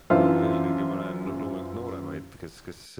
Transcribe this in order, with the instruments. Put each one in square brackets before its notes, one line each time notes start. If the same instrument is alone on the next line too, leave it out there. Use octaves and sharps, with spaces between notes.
[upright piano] F#2 E3 D4 F4 C5 E5